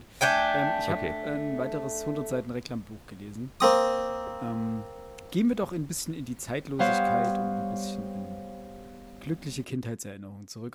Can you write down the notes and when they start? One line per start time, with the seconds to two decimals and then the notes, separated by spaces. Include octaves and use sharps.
0.21 A3 D4 G5 G#5
3.60 A#3 C4 D#6
6.79 G3 B3 C5 C#5 F5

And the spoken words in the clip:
gut. Ähm, ich Okay. habe ein weiteres 100 Seiten Reklambuch gelesen. Ähm, gehen wir doch ein bisschen in die Zeitlosigkeit und ein bisschen in glückliche Kindheitserinnerungen zurück.